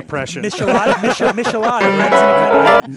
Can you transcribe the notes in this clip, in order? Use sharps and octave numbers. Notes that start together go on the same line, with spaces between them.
G3
G#3
C#4 B4 E5 F#5 B5
C#4 A4 A#4
A#4 D5 E5 F5 B5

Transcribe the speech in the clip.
Depression. Michelada? Michel- Michelada, right? Isn't it I, kind I- of yeah?